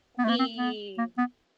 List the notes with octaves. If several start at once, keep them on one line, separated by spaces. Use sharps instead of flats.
B3
A3
A#3
C4
B3
A#3
B3